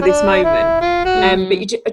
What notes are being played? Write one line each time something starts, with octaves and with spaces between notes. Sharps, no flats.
C#4
D4
E4
F4
F#4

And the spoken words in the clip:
this moment mm-hmm. um but you mm-hmm.